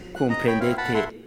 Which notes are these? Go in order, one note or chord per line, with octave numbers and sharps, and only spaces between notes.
F#6
D#5 A#5
C#5 G5 B5
C4 E4 F5
F#5 A5 B5
E4 A4 E5 F#5 C6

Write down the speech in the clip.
comprendete